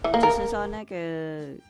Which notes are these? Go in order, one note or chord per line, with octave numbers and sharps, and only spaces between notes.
E3
A#3
A#4